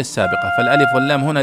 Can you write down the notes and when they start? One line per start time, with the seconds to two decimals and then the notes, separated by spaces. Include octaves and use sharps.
0.22 F5